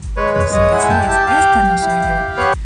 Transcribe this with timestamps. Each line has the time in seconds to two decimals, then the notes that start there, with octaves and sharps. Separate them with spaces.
0.16 G#3 B4 C#5
0.34 B4 C#5
0.44 G#3
0.53 C#5 D#5
0.71 E4 F#5 G#5
0.84 G#5
0.90 G5 A5
0.99 G4
1.09 G5 A5
1.27 G4 F5 G5
1.55 G4
1.82 E4
2.10 G4
2.37 B3 B4 C#5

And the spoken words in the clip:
Porque así es, esta no soy yo.